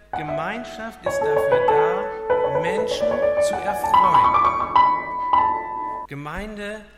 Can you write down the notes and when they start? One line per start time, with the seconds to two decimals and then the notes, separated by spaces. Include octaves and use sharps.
0.13 F#5
0.28 E5
1.06 C#5
1.21 A4
1.36 C#5
1.52 B4
1.68 A4
2.30 B4
2.44 C#5
2.55 B4
2.67 A4
2.78 B4
2.91 C#5
3.01 D5
3.11 C#5
3.22 D5
3.37 D5
3.53 F#5
3.68 G#5
3.83 A5
3.94 B5
4.04 C#6
4.14 B5
4.24 C#6
4.34 D6
4.45 C#6
4.60 C#6
4.76 B5
5.33 B5
5.38 A5